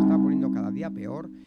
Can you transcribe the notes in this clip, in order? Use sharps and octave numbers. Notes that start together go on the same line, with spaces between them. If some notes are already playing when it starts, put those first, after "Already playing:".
Already playing: G3 C4 D#4